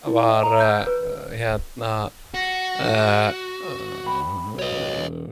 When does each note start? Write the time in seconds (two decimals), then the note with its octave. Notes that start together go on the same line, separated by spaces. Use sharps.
0.07 E4
0.30 D#5
0.43 A#5
0.60 G6
0.87 B4
2.34 F#4 A#6 C#7
4.06 G5 B5
4.59 F#4 B4 C#5 D#5